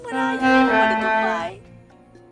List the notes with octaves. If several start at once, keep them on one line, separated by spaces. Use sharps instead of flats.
C4
C4
A3
A3